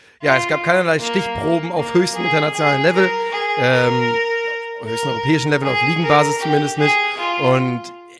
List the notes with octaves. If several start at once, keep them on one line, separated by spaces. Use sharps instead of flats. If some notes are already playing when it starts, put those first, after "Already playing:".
F4
A#3
A#3
A#3
G#4
G#4
A#4
G#4
A#4
A#4
G#4
A#4
G4
G#4
F4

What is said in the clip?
ja, es gab keinerlei Stichproben auf höchstem internationalen Level, ähm, auf höchstem europäischen Level, auf Ligenbasis zumindest nicht. Und